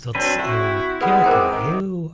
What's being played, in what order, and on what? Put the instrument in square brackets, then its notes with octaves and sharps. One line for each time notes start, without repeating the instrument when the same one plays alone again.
[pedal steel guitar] F#3 D4 B4 [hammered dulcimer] C4 C5
[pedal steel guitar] E4 [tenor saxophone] F#4
[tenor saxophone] G#3 [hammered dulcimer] B3 [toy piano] B4 F#5 B5
[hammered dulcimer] C3 D#4 D6 [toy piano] A#4 C5 G5
[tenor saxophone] D#3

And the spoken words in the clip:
dat kerken heel